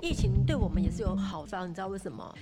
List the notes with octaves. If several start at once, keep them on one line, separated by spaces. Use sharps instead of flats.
G2
A2
B2
C3
G3
F3
G3
F3
G3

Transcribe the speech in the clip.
疫情对我们也是有好处，你知道为什么？